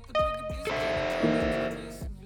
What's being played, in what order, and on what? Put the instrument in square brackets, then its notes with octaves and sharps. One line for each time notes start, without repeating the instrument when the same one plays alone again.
[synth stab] D#5
[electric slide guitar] A4 C5 E5
[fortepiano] E3 A#3 D#4